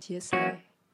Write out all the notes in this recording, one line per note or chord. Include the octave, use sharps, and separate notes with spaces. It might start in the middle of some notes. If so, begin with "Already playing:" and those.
F#3 A#3 C#4 F#4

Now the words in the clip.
chia sẻ.